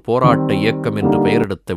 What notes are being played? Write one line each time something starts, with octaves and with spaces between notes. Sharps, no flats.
D#3 G3 C4
D3 G3 A#3 D#4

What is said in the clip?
போராட்ட இயக்கம் என்று பெயரெடுத்த